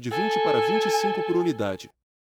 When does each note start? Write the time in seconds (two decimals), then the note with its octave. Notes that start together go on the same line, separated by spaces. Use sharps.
0.11 A4 G#5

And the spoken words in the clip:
de 20 para 25 por unidade.